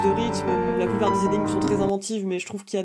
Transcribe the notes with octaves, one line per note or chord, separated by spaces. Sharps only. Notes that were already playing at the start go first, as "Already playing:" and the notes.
Already playing: F#2 A5
D3
G3
A#3 A5
A#3
A2
G3 B5
D#3
G#2
C#3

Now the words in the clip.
de rythme la plupart des énigmes sont très inventives mais je trouve qu'il y a